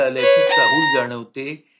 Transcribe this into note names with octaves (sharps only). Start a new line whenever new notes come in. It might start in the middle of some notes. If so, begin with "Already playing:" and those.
B4 C#5
A#5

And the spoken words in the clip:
आल्याची चाहूल जाणवते